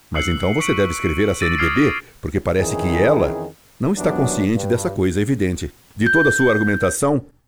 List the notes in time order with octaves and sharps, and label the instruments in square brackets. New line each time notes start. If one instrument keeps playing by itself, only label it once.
[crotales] E6 F#6 C7 C#7 F#7
C#6 B6 C7 D7 F#7
D6 E6 A6 A#6 D7 D#7
D6 D#6 F6 G#6 C7 D7
[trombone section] F2 D#3 E3 C#4 G#4
F#2 E3 F#3 G3 B3 D4
G2
[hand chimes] G6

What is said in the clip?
Mas então você deve escrever a CNBB, porque parece que ela não está consciente dessa coisa evidente. De toda a sua argumentação,